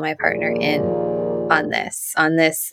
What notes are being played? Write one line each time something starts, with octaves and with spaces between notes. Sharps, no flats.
D#2 A#2 F3 A#3 G#4 D5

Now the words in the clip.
my partner in on this, on this